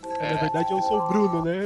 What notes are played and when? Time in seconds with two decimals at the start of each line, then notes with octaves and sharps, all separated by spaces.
0.03 E4 G4 C5 A5
0.28 A5
0.48 A5
0.54 G5
0.73 G5
0.79 E4 G4 C5 A5
0.94 D6
0.99 C6
1.12 C6
1.18 D6